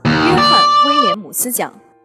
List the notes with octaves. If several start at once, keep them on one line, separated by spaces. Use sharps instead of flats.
D#2
D5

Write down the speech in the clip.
约翰·威廉姆斯奖，